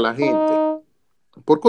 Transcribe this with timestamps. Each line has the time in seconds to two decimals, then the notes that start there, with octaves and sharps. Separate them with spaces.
0.22 D#4